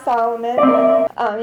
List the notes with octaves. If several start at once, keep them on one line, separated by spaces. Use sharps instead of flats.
D5
C4
A#4
E5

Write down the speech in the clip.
Solomon. Um,